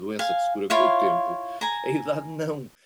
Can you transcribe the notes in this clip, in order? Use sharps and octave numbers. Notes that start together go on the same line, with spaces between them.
F5 G#5
E4 F4 C#5 F5
G#5 A#5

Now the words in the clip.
doença que se cura com o tempo, a idade não.